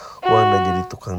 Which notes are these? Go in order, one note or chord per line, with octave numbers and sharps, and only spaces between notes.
F#4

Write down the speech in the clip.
uang dan jadi tukang